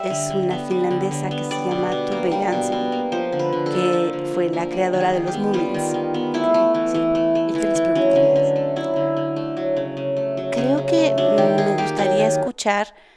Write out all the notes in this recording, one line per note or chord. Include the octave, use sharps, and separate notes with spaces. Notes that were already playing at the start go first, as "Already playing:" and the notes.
Already playing: G3 E5
D3
D3
B3
G3
D3
D3
B3
G3 D5
B2
B2
A#3
G3
B2
B2
A#3
F3 C5
D3
B4
D3
A4
A#3
F3
D3
D3
A#3
G3
D#3
G#4
D#3
G4
B3
G3 F4
D#3
D#3
B3
A3 E4
A3
E3
E3
A3
A3
E3
E3
F#3 C#4
D3
D3
A3
F#3 E4
D3
D3
A3
F#3
C#3
C#3
A3
F#3
C#3
C#3
A3
F#3 D4
D#3 G4
D#3 G#4
A#3 G4
F#3 G4
D#3